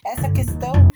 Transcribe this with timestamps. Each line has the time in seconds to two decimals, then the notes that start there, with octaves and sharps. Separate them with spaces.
0.17 G2 D3
0.35 A#1
0.48 D#2
0.60 D#3
0.74 F1 A#1